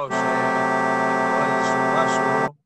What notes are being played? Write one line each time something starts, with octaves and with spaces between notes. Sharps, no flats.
C3 F#3 A3 G4